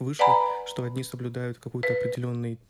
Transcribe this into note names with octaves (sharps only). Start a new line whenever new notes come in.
B4 D5 F#5 G#5 A#5 B5
B4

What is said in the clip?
вышло, что одни соблюдают какой-то определенный